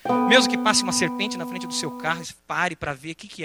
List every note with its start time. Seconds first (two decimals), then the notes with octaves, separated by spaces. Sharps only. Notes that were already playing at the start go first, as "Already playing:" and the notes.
0.05 B3 G5